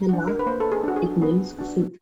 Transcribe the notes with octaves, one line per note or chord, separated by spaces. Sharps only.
D4 F#4
A#4
B4
A#3 C5
A4
G#4
D4 F#4
G#4
B3
D4 F#4